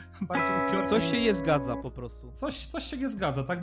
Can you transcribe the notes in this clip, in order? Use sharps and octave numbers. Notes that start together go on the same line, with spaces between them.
C#4 B4 E5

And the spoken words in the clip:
bardziej upiornie. Coś się nie zgadza po prostu. Coś, coś się nie zgadza, tak?